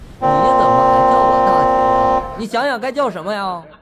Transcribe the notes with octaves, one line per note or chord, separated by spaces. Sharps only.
A#2 C4